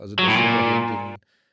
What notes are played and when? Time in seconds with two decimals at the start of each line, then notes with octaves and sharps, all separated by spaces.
0.19 F#3
0.28 A2
0.36 A#2